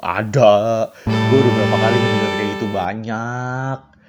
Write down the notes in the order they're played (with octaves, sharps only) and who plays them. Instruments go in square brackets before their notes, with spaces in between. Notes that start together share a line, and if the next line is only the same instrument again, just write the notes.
[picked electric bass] A2 [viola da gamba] G3 A4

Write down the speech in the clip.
Ada. Gue udah berapa kali ngedenger kayak gitu banyak.